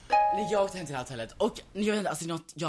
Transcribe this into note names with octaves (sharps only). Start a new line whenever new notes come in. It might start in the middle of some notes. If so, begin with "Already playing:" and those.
C#5 D#5 G#5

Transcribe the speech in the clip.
eller jag åkte hem till det här hotellet och jag vet inte, alltså något, jag